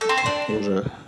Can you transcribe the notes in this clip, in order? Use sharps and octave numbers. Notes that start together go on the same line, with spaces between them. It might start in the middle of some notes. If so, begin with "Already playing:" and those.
A4
C4
C5
D4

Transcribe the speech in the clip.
и уже